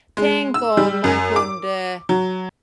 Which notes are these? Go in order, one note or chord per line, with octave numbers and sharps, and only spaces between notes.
G#3
E6
G3
F#2
D6
F#3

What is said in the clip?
Tänk om man kunde